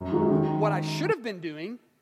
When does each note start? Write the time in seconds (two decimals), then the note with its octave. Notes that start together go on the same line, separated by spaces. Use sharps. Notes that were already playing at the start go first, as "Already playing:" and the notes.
Already playing: F#2
0.12 D#3 G#3 D#4 F#4
0.31 D#3